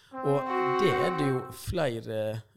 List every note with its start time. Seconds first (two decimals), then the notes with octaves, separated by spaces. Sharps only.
0.14 C4
0.47 F#4